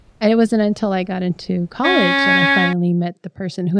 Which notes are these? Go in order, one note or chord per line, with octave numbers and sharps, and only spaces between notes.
C#4